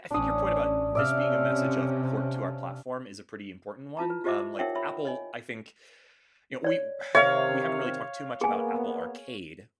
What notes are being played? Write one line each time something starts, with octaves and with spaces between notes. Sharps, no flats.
A1 C#4 D4 D#6
C3 C#4 D5 E5 F5
E4 F4 A5 A#5
B4
F4 G4 C5 D#5 E5 D6
D#4 A#4 C#5 E5 F#5 G5
C#5 E5 B5
C#5 D#5 G#5
C#5 D5
C3 D#3 C#5 E5 F5
A#3 B3 G#4 G#5